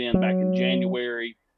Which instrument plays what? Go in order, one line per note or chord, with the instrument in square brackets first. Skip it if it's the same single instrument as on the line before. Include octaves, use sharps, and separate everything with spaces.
[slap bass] F#3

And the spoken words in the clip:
in back in January,